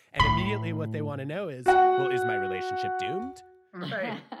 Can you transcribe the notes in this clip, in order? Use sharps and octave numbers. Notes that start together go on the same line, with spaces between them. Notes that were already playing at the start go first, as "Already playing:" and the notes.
A2 B5
F#4 F#5